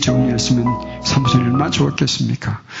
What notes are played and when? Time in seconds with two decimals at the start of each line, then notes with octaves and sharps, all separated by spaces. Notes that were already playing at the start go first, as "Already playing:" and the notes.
0.07 B1 B2 G#3 B3 D#5
0.66 B5
1.25 G2 F3 B3 D6
1.54 D#6